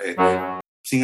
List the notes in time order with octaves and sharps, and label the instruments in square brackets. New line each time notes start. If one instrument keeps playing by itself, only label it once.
[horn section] F#2 F#3